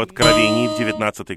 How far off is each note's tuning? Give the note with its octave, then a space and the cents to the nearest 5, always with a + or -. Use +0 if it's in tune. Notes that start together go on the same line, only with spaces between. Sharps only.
D#4 -5 B5 +30